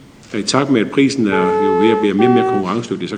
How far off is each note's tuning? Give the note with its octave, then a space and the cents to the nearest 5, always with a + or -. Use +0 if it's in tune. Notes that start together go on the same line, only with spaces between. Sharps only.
A4 -30
F#4 +45